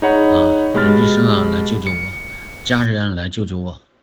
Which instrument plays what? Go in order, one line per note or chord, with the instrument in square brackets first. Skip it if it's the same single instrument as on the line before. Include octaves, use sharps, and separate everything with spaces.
[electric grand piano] D#4 G#4 C#5 F#5 B5
B2 G#3 G4 B5 F6 A6
C#7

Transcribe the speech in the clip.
啊，医生啊，来救救我，家人来救救我，